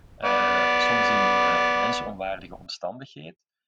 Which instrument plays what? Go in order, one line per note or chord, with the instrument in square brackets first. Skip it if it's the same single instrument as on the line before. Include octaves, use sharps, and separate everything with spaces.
[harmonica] B3 D5